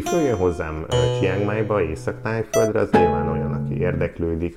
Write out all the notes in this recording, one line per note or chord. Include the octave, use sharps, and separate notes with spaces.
F4
B2
E5
C#2 A3 A4 B4 G#5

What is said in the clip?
följön hozzám Chiang Mai-ba, Észak-Tájföldre, az nyilván olyan, aki érdeklődik,